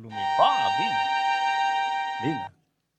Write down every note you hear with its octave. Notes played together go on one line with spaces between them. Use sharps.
G5 A#5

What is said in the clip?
lumii. Ba, vine. Vine.